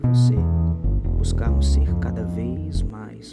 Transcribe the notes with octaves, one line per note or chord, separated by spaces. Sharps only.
B2
E2
G1
E1
C#2
F2
F1